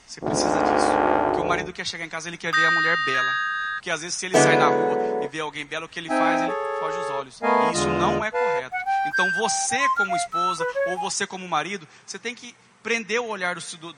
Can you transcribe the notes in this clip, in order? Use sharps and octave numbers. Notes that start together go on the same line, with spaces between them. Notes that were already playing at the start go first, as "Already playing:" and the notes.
G#1 D2
D#6 G6 A#6
G#6
D3 F#3 G#3 B3 E4 A4
C4 D#4 E5 G5 G#5
G#4 A4 C#5
A3 B3 A#4 D#5 F5 G#5
E2 D3 G#3 F4 D#5
B4 F5 A5
F#5
G5
G6
G5
G5
C6
F6
F5
E6
B4
C#5
G#5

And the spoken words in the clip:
Você precisa disso. Porque o marido quer chegar em casa, ele quer ver a mulher bela. Porque às vezes se ele sai na rua e vê alguém belo, o que ele faz? Ele foge os olhos. E isso não é correto. Então você como esposa, ou você como marido, você tem que prender o olhar do,